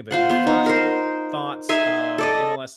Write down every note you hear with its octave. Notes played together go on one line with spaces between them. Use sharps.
F4 C5 F#5
B3 C5
D#4
A#4 C5
D#4 E5 G#5 C6
A4 D5 D#5